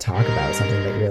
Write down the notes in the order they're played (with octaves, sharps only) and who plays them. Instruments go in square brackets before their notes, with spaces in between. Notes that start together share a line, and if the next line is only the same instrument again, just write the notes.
[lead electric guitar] G3 D#4 [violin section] A#4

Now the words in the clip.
talk about something that you're